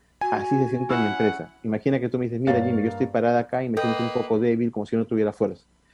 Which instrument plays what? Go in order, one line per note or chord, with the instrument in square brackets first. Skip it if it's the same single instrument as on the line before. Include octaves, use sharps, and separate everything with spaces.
[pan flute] F#4 [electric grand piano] G#5
[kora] C#4 E4 E5 [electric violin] F#5
[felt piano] G2 A#3 C#5 F5 A6
[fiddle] A#3 B4 [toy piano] A4 [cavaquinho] D#5 G5